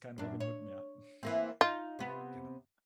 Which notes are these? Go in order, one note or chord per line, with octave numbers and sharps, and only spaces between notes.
F#2 D4
C#5
E3 A#3 C4
D#4 F4
C3 B3